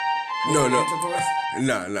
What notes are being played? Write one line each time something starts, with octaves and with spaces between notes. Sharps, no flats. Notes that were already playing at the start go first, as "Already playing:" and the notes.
Already playing: G5 A#5
A5 C6
A5 C6
G5 A#5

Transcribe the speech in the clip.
No, no, intercourse? no, no.